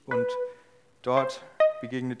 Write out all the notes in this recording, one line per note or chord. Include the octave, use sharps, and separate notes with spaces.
B4
C5
D#5